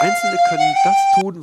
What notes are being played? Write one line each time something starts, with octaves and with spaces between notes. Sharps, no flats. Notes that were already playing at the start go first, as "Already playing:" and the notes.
Already playing: F5
F#5
G5